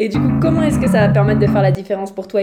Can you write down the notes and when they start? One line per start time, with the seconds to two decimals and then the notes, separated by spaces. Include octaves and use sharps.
0.15 C#3 B3 D4
0.29 A3 C#4
0.43 D2 A3 C#4
0.57 A3 C#4
0.71 D2 G#3 B3
0.85 F#3 A3
1.00 C#3 F3 G#3
1.27 C#3 A3 C#4
1.47 A3 C#4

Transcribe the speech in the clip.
et du coup, comment est-ce que ça va permettre de faire la différence pour toi